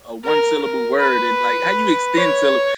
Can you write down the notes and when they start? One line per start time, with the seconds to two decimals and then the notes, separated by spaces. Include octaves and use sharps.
0.24 A#4
0.62 A#4
1.00 B4
2.15 C#5